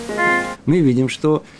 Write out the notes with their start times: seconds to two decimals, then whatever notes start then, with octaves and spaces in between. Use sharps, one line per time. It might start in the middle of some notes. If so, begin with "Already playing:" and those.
Already playing: A#3
0.09 G#3
0.18 F4
0.26 C4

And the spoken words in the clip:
То есть мы видим, что,